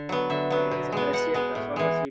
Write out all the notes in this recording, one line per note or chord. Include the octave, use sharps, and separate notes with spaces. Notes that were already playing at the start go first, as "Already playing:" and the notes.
Already playing: D3
F#3 B3
D3 E5
F#3 B3
B2
G#3 B3
B2 F#5
G#3 B3
A2
E3 G#3